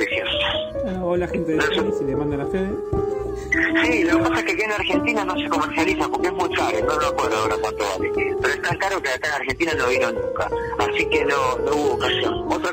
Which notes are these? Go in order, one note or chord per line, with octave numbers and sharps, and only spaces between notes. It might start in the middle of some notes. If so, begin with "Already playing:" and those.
Already playing: B4
C#5
D5
D#5
C#5
C5
B4
G#4
A4
A4
G#4
A4
G4
G#4
G4
G#4
G4
E4
E4
D#4
E4
D4
D4
D4
D#4
F#4
G4
F#4
F#4
F4
C5
B4
C5
A4
A4
G#4
G4
F#4
A#4
B4
C5
B4
C5
A#4
G#4
A4
A#4
B4
C5
B4
A4
A#4
G#4
F#4
F4
D#4